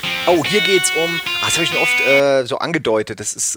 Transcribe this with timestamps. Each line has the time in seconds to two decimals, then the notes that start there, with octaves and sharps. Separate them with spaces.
0.04 F3 C4
0.46 F#4
1.27 F4
1.72 B3